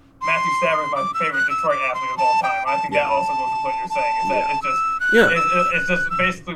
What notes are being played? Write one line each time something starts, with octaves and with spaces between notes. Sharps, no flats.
C6
D6
E6
F#6
E6
D6
C6
A5
G5
A5
A5
A5
E6
F#6
E6
F#6
E6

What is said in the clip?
Matthew Stafford is my favorite Detroit athlete of all time. I think Yeah. that also goes with what you're saying. Is that Yeah. it's just Yeah. it's, it's just basically